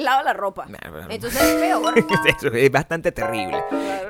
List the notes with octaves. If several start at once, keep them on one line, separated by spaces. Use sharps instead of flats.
D#4 B4 E5 E6 F6 B6
B5 E6
A#5 C#6 G6
B4 C#5 F5 F#5 A5 C6
F#5
G#4 A#4 D#5 E5 G5 B5
C#4 E4 A4 B4 D5